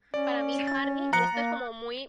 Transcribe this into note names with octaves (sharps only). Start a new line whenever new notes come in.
C#4 D5
A6
F3 A#5 F#6 C#7
A#3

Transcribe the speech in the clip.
Para mí, Harry, y esto es como muy.